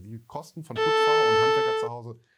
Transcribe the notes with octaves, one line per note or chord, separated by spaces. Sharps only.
A4